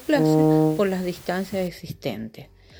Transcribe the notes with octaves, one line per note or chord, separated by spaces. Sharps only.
D#3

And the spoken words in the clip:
clases por las distancias existentes.